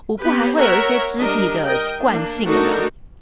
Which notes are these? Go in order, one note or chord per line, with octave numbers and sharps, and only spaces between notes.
B3 G4 B4
A#4 C#5 E5 F#5 A#5
G3 D4 A#4 D#5
A#4 D#5 G5
A#3 D4
A3 D4 D#4 F#4 A#4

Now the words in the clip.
舞步还会有一些肢体的惯性，有没有？